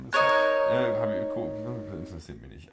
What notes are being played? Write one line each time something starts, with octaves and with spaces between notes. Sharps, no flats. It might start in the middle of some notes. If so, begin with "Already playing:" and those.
D#4 A#4 C#5 F#6